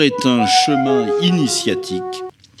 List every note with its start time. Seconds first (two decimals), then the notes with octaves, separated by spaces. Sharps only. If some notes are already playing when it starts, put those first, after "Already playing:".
0.09 B4
0.38 F#5
0.67 F5
0.87 G#4
1.06 G#4
1.25 F#4
1.38 F#4
1.45 F4
1.65 F#4
1.85 F#4